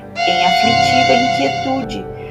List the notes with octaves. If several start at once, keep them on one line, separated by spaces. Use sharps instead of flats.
F5 F#5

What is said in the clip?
em aflitiva inquietude,